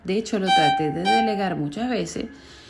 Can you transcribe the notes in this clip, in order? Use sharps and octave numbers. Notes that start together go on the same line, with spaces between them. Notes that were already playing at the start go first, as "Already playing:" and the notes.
G5
G5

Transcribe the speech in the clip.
De hecho, lo traté de delegar muchas veces